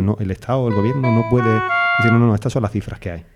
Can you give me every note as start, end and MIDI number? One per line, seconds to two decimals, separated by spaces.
0.70 0.96 71
1.04 1.31 64
1.38 1.64 66
1.38 2.29 85
1.69 2.16 77